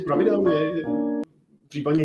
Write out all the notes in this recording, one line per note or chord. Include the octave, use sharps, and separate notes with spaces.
F3 A3 C4 D4 D#4 F4
D5 C#6 G#6
A#3 C#4 D4